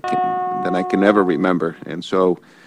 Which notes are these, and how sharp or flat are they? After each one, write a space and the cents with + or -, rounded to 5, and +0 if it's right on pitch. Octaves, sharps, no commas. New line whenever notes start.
F#4 -25 D#5 -5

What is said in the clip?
can than I can ever remember, and so